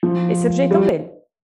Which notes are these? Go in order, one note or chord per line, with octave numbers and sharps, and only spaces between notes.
F3
G3